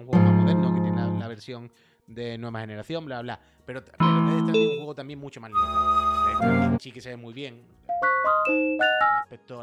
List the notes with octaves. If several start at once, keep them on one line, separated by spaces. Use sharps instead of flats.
G#2 F3
E3 A3 E4 C6
A4
D2 D#6
F#2 C3 A#3 F5
F5
C5 C#6 F#6 B6
D#5 C6 D#6 F6
D#4 C5 E7
D#5 F#5 F#6 A6 F7
G#5 E6 F6 A#6